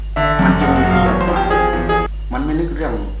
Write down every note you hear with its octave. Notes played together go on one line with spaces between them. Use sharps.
D3 E5
F#2
F#1 F#5
F#5
F#3
F5
E2 C#5
C5
F3
G4
F3 G#4
E2
G#4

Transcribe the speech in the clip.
มันจึงมีพยาบาทมันไม่นึกเรื่อง